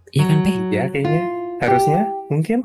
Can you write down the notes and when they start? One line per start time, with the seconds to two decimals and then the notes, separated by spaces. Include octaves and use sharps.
0.19 F#3
1.04 F4
1.68 G4